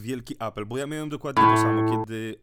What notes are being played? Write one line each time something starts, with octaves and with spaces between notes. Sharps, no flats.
A2